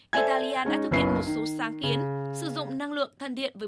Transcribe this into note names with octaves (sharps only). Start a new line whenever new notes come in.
A4 C5 D5 E5 G#5 G#6
G#3 C#4 D#4
F#1 B1 C#4 E4 B4 C7
D#3
C#3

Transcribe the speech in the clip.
Italia đã thực hiện một số sáng kiến sử dụng năng lượng thân thiện với